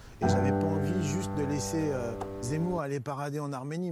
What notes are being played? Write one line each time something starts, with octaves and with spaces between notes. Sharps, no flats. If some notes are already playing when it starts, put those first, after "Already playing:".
G2 E5 F#5 G5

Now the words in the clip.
Et j'avais pas envie juste de laisser euh, Zemmour aller parader en Arménie.